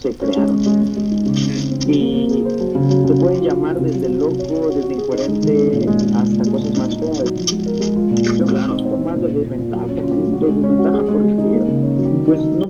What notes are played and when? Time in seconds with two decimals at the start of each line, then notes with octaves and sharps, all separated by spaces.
0.22 C#4
0.37 G#3
0.51 C#4
0.66 G#3
0.82 G#3
0.96 G#3
1.11 D#4
1.25 C#3
1.41 C4
1.55 C4
1.71 C4
1.85 F#3
2.01 A#3
2.15 A#3
2.31 G#4
2.45 C5
2.60 F#3
2.75 C#3
2.90 F#3
3.04 C#3
3.19 F#3
3.35 F4
3.49 F4
3.63 F4
3.78 C3
3.94 F#3
4.09 F#3
4.24 C3
4.39 C#5
4.54 C#5
4.69 F#4
4.83 F#4
4.98 G#4
5.13 D#4
5.28 G#3
5.43 D#3
5.57 C#4
5.73 A#2
5.87 G#3
6.02 G#3
6.17 A#2
6.32 A#2
6.47 G#3
6.61 A#2
6.76 D#4
6.92 D#4
7.06 D#4
7.22 F#3
7.36 F3
7.51 G#3
7.66 A#4
7.80 G#3
7.96 F4
8.11 A#2
8.25 G#3
8.40 C4
8.56 C4
8.70 D#4
8.85 C4
9.00 C4
9.15 A#2
9.29 A#2
9.44 A#2
9.59 A#2
9.73 F#3
9.89 C#4
10.03 F4
10.18 F#3
10.33 F#4
10.48 G#3
10.63 C#4
10.78 F#4
10.94 G#4
11.08 G#3
11.23 G#3
11.38 D#4
11.53 A#3
11.68 C#3
11.83 C#4
11.98 F#3
12.12 D#3
12.27 D#4
12.42 D#3